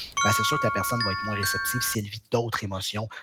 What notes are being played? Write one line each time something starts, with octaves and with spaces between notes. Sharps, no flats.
C#6 F6 C#7
A6
G6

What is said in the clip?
ben c'est sûr que la personne va être moins réceptive si elle vit d'autres émotions